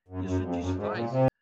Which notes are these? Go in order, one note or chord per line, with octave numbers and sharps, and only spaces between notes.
F#2
F#2
F2
F#2
G#2
A#2
C3